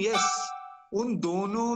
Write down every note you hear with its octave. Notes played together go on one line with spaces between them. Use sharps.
F#5 G5 D6 E6